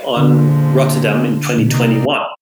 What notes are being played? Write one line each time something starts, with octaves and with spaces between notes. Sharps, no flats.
A#2 D3 F3 G#3 D4
A#2
C3 G3 A#3 D#4 A#4 D5